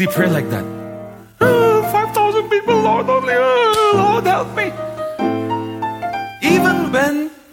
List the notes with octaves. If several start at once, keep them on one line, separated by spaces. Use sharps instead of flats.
D5
A2 G3 A#3 D#5
C2 A#2 F3 A3 D#5
F5
F5
A5
G2 D3 G3 C4
F5
C2 A#2 G3 A#3
D#5
D#5
D#5
A2 A3 C4 G5
A#5
A5
F5
G5
F2 C3 D#3 G3 C4 G5
F5
G5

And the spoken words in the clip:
he pray like that? Oh, 5,000 people, Lord, only, oh, Lord, help me. Even when